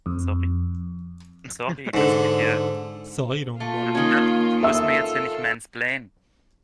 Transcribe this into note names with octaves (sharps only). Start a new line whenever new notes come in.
F2
G#2 D3
A3 A#3 F4
D#3 C#4
F4 A4 E5 E6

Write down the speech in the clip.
Sorry. Sorry, dass du hier. Sorry, du Model. Du musst mir jetzt hier nicht mansplainen.